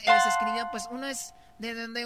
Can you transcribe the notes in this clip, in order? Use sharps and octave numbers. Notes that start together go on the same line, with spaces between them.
F5 F#5 A5 C6